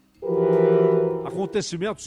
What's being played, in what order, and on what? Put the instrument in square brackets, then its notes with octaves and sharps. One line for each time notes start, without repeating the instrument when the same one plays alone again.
[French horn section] E3 F3 F#4 G4 A#4 B4